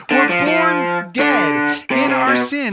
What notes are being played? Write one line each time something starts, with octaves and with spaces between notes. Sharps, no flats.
D3
F3
F3
D3
C3
C3
B2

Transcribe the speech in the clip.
We're born dead in our sin.